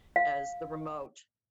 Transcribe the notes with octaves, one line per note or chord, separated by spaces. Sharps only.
F5